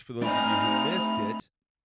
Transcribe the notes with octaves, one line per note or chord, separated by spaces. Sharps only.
A3 C4 D4 D#4 G#5 B5 F6